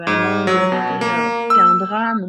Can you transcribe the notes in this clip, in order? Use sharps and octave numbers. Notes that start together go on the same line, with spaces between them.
G#2
F#3
B2
A#3
E6